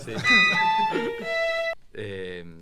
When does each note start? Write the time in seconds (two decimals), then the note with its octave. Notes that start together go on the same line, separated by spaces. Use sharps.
0.24 D#6 B6
0.57 A5
0.94 A#4
1.24 E5